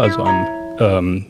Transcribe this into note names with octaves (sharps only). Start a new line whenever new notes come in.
E4
C#5 E5 A#5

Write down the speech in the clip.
also einem ähm,